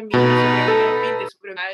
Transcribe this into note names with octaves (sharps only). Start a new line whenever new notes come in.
B2 D#4 B4
A4